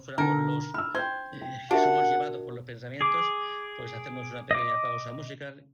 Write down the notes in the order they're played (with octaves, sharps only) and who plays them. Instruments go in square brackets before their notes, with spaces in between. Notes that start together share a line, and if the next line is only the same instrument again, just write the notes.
[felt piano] D3 [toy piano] D4 D#4 G5 [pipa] A#4
[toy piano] B5 [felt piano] E6 F6
[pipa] C5 [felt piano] G5 G#6
[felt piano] G5
[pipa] D4 [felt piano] F#4 A#4 [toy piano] G4 E5 [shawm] F#5
[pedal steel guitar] G#4 D6
D#5 D6